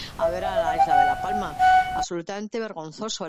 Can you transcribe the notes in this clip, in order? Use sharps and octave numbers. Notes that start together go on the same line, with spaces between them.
E5
F#5
E5
F#5
G5
F#5
F#5